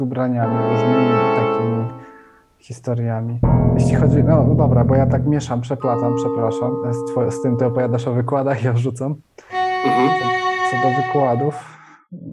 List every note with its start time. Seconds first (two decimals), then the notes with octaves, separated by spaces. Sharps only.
0.40 G#3 C4 C#4 E4 A4
3.42 E1 A#2 C#3
5.80 C#4 A#4 A5 C6 D#6
9.52 F#4 F#5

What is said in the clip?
ubraniami różnymi takimi historiami. Jeśli chodzi, no dobra, bo ja tak mieszam, przeplatam, przepraszam, z, z tym ty opowiadasz o wykładach, ja wrzucam. Mhm. Co, co do wykładów,